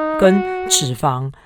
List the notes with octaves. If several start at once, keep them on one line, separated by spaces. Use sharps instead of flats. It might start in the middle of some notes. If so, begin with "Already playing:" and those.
Already playing: D#4
F#4